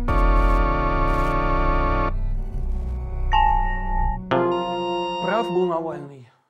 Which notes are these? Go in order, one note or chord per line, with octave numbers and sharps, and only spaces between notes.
D#3 C#4 F4 A4 C#5 D5
G#5 A5 A#6
C3 F3 F4 G#4
A#5